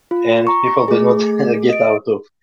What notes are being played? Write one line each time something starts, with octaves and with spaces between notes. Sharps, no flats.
F4
A#5 C#6
A3 G#4
D#5 D7